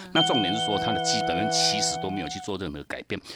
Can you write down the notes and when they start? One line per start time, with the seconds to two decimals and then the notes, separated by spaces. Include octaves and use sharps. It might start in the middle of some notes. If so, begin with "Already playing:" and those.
0.16 E3 F#5 G7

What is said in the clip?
那重点是说它的基本面其实都没有去做任何改变，